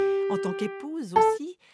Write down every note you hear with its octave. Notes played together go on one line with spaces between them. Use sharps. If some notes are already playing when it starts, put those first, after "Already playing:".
Already playing: G4
A4